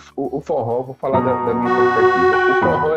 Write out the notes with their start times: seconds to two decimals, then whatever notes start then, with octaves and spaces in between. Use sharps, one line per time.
1.12 F#2 B2 A#5
1.64 F#4
2.33 G5 F#6
2.62 E2 B5 D#6